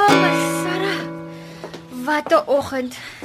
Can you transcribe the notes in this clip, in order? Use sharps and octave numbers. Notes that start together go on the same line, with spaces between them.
E3 C#4 G4 B4 D5